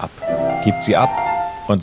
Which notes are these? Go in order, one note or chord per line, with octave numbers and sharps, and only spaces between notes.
E5
C2 C3 E3 D5
E5
G5
F5
G5
A5
A#5
F5
A5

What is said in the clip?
ab, gibt sie ab und